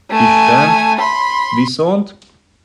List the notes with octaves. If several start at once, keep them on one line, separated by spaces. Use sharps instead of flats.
A3 G#5
B5 C6